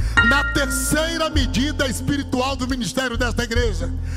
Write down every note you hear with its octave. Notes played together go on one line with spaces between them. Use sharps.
F6 A#6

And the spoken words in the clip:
na terceira medida espiritual do ministério desta igreja.